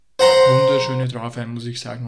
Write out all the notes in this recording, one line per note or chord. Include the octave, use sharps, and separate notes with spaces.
C5 F#5 A#5 C6